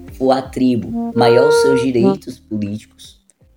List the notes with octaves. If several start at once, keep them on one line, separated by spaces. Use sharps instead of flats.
A#3
A#4
G3